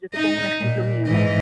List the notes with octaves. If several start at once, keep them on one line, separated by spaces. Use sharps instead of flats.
D#4 D#5
A#2
G#2 E3 D#5